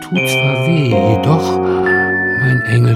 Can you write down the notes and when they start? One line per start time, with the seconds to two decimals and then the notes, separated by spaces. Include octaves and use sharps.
0.16 C3 D7 D#7 G7
0.91 F#2 A#3 F#4 C5
1.86 A6